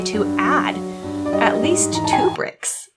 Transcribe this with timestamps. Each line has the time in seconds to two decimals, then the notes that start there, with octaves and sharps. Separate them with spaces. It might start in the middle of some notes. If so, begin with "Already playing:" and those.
Already playing: F#3
0.13 G2
0.43 F#3
0.73 F#3
1.03 G2
1.25 D5
1.33 G3 D#5
1.63 G#2
1.92 E3 A#5
2.04 A5
2.13 G#5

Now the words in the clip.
to add at least two bricks